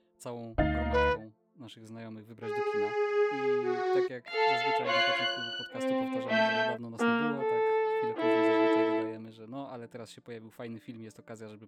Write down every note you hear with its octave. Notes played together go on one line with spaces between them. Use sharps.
D2 D3 D#4 F5 A6
B4
G#4
F#4
A4 F5
F4 C#5 F#6 C7
F#6
C4
A3 E5 G6
A#3
A4
E4 A4